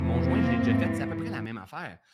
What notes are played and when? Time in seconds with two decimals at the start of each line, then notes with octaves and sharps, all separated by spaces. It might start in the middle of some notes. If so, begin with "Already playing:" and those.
Already playing: F2 C3 E3
0.20 A#3 C4
0.57 G#2 E3